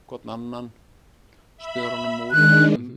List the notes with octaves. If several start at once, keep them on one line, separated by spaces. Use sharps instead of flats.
E5 B5
D#3 G#3 D4 F#6